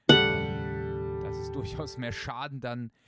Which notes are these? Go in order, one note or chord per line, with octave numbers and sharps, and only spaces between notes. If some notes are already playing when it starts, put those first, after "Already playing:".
D#2 A2 C#3 G3 A4 F#5